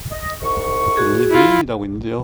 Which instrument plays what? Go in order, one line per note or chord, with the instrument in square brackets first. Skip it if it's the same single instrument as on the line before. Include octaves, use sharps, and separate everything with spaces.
[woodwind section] D#5
C2 G#2 C#6
[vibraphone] F#4 G#4
[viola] E4 F4